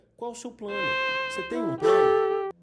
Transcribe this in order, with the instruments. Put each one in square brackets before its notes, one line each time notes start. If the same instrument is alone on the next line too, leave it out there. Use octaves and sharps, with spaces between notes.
[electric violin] C5
[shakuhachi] E4
[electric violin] G4 [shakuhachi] A4